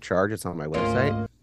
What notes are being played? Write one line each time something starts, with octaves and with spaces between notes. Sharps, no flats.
G#1 D2 A#3 C#4 F4 D#5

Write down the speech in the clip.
charge. It's on my website.